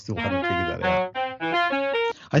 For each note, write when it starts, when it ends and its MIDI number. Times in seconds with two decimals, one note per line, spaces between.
0.16 0.25 58
0.30 0.41 61
0.42 0.69 65
0.82 1.02 54
1.13 1.30 60
1.40 1.52 52
1.52 1.66 65
1.70 1.90 61
1.93 2.09 70